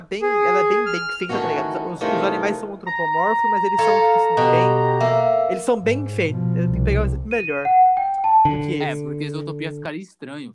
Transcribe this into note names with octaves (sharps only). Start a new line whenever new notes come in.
G#4
F6
D#3 E3 A3 C#4 F#4
C3 D#3 E3 G#3 A3 F4
A#5
F4 A4 C#5 F5
B2 G4
A#3 E5
G#2
B2 F3
C2
D#7
F#5
G5
A5
D3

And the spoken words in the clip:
bem, ela é bem, bem feita, tá ligado? Os, os animais são antropomorfos, mas eles são, tipo assim, bem, eles são bem feitos. Eu tenho que pegar um exemplo melhor do que É, esse. porque Isotopia ficaria estranho.